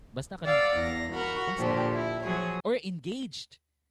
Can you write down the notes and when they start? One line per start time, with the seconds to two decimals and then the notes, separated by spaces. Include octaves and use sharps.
0.46 D5 F5 F#5 E6
0.78 E2 A#6
1.14 F#4 A#4 F#5 B5
1.57 A#2 D3 F3 G4
1.94 E4
2.23 F3 F#3 G#4 C#5